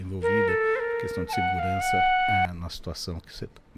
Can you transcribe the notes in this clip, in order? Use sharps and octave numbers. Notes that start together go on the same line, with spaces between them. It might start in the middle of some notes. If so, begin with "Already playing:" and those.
A#4
A4
C5
A#4
A5
F#5
F#5
F5
F#5